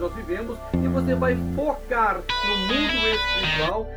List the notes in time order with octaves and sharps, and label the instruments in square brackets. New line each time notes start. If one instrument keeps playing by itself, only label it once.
[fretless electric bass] F2
[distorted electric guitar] B4
G#3
E4
B4
D#3